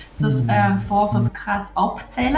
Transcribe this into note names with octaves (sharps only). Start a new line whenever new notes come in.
D3
C3
A#2
A2
A#2